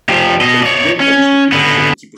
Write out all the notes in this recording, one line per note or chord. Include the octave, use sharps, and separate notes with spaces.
F3 G4
B2 D#5
C#5 D5
C#4
D3 B3